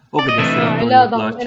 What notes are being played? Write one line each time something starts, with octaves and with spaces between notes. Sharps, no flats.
D5
D#5
C3 E3 A3 D4 E5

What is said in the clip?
O qədər Ha, sürətli elə adam, oynayırdılar ki.